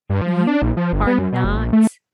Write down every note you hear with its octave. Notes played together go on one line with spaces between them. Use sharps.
G2
F3
D4
A#1
F3
G1
B3
F#2
B2
F#1
A#1
A3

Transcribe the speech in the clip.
You are not